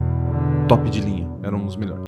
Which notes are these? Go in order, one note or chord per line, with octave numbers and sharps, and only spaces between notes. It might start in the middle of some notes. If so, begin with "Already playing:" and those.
Already playing: E2 B2
D3
F#2